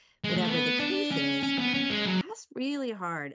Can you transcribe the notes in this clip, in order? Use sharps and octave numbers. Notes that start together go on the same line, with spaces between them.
G#3
A3
B3
D4
C#4
C#4
B3
C#4
G#3
F#3